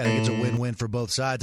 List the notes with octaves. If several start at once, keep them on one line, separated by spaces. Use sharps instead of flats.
A2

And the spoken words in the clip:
I think it's a win-win for both sides.